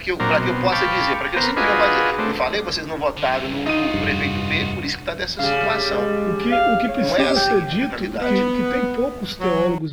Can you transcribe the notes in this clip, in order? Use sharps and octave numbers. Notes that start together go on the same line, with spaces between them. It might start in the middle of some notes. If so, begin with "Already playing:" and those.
A#2 F#3 C4 D4 A#4
B2 C4
F5 G5 A5 B5 C#6 D6
B3 A#4 C5
D4 F4 F#4 G#4 B4 D#5
A3 C4 D4
D3
G2 E3
D#4 F4 F#4 D#7
F1 G2
C#3 G3 F5
G#3
F5
C#5
G4
G5
B3
F#3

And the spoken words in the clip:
que, eu, que eu possa dizer, para que eu simplesmente possa dizer, não falei, vocês não votaram no, no prefeito B, por isso que está dessa situação. O que, o que precisa é assim, ser dito, que, que tem poucos teólogos